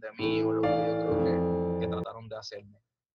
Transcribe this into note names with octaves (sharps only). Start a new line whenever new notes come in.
A2 E3 A3
A2 E3 A3 D5 F5
F2 E3 A3